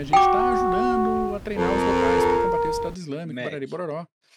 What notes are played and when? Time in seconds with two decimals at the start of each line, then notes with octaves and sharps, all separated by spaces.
0.13 F#4 G5 D6
1.55 F2 A#4